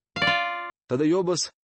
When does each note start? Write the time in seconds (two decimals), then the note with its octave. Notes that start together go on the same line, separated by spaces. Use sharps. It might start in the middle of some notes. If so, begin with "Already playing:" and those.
0.16 F5
0.22 D5
0.27 F4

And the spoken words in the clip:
Tada Jobas,